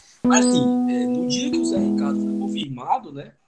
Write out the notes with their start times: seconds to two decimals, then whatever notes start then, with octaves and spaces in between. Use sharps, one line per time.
0.25 B3
1.53 E4
1.77 G#3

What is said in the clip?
mas assim, é, no dia que o Zé Ricardo foi confirmado, né?